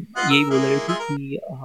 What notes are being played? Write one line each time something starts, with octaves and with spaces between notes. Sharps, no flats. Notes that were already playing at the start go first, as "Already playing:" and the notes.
F4 D#5 F#5
A#4 E6
G#3 A#3 E4
G#3 F4 E5
A#4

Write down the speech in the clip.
यही बोल रही थी कि